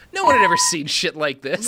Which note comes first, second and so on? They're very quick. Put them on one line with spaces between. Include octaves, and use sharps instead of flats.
A#5 B5 A#6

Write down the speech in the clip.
No one had ever seen shit like this.